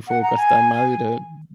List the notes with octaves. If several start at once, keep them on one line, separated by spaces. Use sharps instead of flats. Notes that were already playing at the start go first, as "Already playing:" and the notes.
F#5
A#5
G#5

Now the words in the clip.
fogok, aztán már őre...